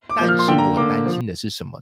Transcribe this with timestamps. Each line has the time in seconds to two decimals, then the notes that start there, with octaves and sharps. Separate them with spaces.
0.10 D6
0.19 A#2 F3 A#3 G6
0.28 F6
0.39 C6
0.48 D3 A#3 G5
0.58 A#5
0.77 D3 A#3 D6
1.06 F3